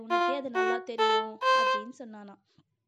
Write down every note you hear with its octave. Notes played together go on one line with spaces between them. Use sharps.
F4
F#4
A4
C5